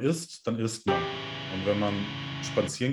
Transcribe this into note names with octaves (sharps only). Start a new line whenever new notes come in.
C#3 E3 G4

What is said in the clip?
isst, dann isst man. Und wenn man spazieren